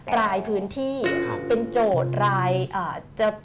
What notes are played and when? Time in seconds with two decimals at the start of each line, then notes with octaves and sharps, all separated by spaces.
0.08 F#2
1.04 G1 C#4 F4 F#4
1.94 C3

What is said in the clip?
รายพื้นที่ครับเป็นโจทย์รายอ่าจะ